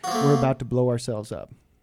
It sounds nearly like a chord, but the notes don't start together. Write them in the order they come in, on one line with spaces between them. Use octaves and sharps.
F#4 F3 A#3 A3